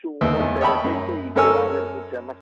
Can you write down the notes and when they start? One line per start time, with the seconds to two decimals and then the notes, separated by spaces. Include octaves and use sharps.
0.21 D#2 B3 D#4 E5
0.40 E2
0.61 C#5 D#5 E5 G5 A5 B5
0.84 F#2
1.35 F#2 A4 A#4 C#5 G#5 E6